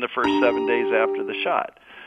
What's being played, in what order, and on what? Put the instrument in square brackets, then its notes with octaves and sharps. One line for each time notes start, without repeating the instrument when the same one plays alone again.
[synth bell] D4 [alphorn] G4 [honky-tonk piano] A#5